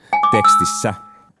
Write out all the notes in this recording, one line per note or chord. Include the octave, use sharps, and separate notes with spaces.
G#5
D6
G#5
E6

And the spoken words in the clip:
tekstissä,